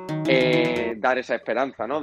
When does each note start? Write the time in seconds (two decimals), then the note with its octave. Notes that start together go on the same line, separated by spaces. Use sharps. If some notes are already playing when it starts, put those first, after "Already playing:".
Already playing: F#3
0.09 D#3
0.25 E3
0.41 D#3
0.53 E3
0.65 F#3
0.76 A3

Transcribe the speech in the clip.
eh, dar esa esperanza, ¿no?